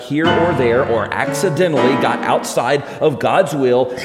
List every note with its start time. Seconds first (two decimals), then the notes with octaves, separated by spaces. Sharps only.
0.24 D2 G2 F3 F4 F#6 F#7
1.24 D3 C#4
1.76 G3 A#3 B3 D#4 E4 G#4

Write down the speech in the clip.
here or there or accidentally got outside of God's will.